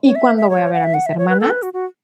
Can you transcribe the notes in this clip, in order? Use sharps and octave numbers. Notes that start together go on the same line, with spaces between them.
C#5
E5
E5
C#5
F#5
E5
F#5
E5
C#5
B4
A4
B4
F#4
F#4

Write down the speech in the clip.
y cuándo voy a ver a mis hermanas.